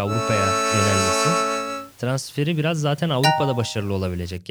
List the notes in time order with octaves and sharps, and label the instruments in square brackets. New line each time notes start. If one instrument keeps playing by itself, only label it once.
[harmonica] A3 C#4 E6
[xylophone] D#5 G5 A#5 F#6 A#6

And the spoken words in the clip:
Avrupa'ya yönelmesi transferi biraz zaten Avrupa'da başarılı olabilecek.